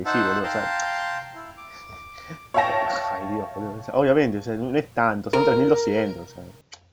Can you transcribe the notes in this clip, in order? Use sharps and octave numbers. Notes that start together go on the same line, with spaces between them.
D#4 C5 E5 F#5 A5
F5 G5 A5 A#5 C6
E4
D6
C#5 E5 F5 G5 A5 A#6
A#4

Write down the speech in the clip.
Y sí, boludo, o sea... Ay Dios, boludo. obviamente, no es tanto, son 3.200, o sea,